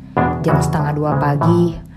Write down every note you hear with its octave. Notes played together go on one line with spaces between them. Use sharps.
E2 B2 G#3 D4
E2 C#3 E3 G#3 F#4
E2 D3 G#3
D2 C#3 G#3
A2 E3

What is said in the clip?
Jam setengah dua pagi,